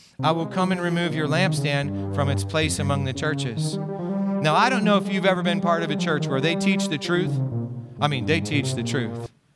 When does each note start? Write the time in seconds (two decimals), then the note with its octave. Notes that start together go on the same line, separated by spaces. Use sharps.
0.19 C3
0.31 F3
0.40 G#3
0.52 G3
0.61 F3
0.73 F3
0.88 F3
1.04 D#3
1.10 A#2
1.14 C3
1.25 C3
1.36 C#3
1.46 D#3
1.57 C#3
1.83 G2
2.63 F2
2.78 G2
2.94 G2
3.15 C#3
3.57 D#3
3.73 G3
3.88 G3
3.99 F3
4.09 G3
4.52 G#3
4.62 G3
4.73 G3
4.83 F3
4.94 G3
5.05 G#3
5.15 G#3
5.26 F3
5.36 F3
5.46 G3
5.63 G3
5.78 G#3
5.89 G3
5.99 F3
6.10 F3
6.20 D#3
6.31 G3
6.41 G3
7.05 F3
7.15 D#3
7.25 C#3
7.35 C3
7.52 A#2
7.99 G#2
8.10 G#2
8.20 G2
8.31 G2
8.42 G#2
8.52 A#2
8.63 C3
8.79 A#2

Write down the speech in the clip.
I will come and remove your lampstand from its place among the churches. Now, I don't know if you've ever been part of a church where they teach the truth. I mean, they teach the truth,